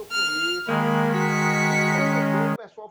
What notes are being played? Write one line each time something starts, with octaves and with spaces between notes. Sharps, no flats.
F6
D#3 G#3 A#3 B5
F#4 B6 C#7
C#4